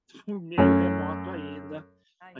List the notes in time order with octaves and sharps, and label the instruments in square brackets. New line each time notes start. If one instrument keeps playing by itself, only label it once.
[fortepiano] F#2 A3 C#4